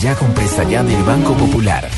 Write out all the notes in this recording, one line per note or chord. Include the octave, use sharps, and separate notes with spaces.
C#5
B3
G#4
D#4
F#3
F#3
G#4
C#4
D#4
C#3